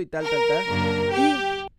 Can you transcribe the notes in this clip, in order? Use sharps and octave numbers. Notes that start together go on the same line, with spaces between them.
A#4
F#2 C#3 F#3 A#3 D4
G4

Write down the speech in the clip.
y tal, tal, tal. Y